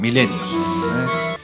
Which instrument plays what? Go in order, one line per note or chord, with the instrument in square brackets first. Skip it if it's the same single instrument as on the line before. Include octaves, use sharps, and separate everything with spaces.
[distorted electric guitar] F#3 [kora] B3 D4 [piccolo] C#6
[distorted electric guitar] F#2 F3 [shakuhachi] E4
[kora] A#4
[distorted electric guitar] E3 B5 [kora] G3 E4 [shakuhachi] E5 [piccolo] C#6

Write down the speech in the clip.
milenios. ¿eh?